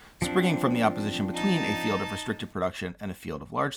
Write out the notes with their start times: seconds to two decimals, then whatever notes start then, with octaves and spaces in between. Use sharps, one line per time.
0.22 F3 C4 D4
1.34 D#4 A5